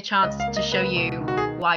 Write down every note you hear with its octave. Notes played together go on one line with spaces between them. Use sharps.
C#2 D#5
F5
A#3
D#5
C#2 B4
B2
D#3
F#4
G#4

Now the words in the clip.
chance to show you why